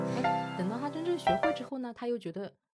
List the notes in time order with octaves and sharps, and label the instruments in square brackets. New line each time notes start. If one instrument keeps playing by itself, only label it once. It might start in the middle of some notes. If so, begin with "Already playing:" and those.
Already playing: [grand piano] C3 E3 G3 C4
F5 A5
E5 G5
D5 F5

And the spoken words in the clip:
他，等到他真正学会之后呢，他又觉得。